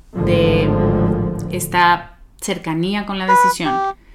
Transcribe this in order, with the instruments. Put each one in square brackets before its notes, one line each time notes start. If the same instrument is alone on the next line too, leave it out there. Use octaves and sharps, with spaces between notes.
[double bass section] G#1 A2 D3 F3
[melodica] B4
G4